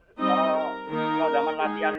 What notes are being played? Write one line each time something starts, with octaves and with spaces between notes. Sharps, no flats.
G3 C4 D#4 D#5
A#4
D#3 A#3 D#4 A#4
G#3 D#4 G#4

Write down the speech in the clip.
cara kalau zaman latihan